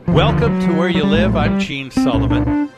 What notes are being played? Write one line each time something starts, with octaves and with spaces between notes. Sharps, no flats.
F3
F1 D#2 D3 E3
F3
F#3
F#3
G3
A#1 A2 G#3
F#3
G3
C4
C2 A#2 C#4
D4
D4